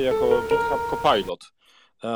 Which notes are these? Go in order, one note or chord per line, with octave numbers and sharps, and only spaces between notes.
A4
A#4
A#4